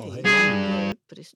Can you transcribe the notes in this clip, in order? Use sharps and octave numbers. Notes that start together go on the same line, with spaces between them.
G2 G#4